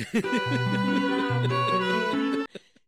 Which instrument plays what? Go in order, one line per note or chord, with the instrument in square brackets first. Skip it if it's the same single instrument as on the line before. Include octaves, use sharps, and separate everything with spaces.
[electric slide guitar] G4 [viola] B4
[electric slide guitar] B2
G3
C#4
G4
B2
[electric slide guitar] G4 [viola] C#5
[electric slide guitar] F#3
[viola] B4
[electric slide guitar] A3
[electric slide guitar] C#4 [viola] A4